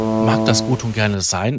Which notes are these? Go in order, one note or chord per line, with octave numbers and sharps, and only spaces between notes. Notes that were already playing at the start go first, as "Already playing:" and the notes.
Already playing: A2